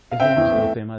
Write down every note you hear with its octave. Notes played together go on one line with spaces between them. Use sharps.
F5
C4 E5 G5
E2
A3